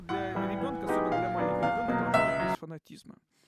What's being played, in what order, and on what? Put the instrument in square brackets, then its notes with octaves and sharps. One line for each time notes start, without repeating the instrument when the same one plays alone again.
[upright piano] A2 [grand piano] F#5
[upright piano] E3 G3
E3
G#3 B3 D#4 G4
[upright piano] A#2 [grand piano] F5
[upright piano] F#3 B3 D4
[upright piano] E2 [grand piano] F5
[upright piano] B2 F#3 A#3
[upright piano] C#2 [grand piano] E5
[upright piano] F#3